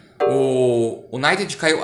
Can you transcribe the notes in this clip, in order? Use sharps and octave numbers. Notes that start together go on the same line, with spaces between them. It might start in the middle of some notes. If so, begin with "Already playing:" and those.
G4 G#4 A#4 D5 F#5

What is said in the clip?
o United caiu.